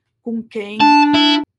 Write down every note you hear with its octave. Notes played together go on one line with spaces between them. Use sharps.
D4 A5
E4